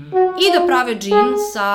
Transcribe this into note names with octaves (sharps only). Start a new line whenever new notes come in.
F#4
F4
G#4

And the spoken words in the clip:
I da prave džin sa